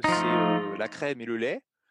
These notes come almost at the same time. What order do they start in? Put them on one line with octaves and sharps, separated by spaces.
D#4 F3 F4 A3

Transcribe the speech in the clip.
C'est la crème et le lait.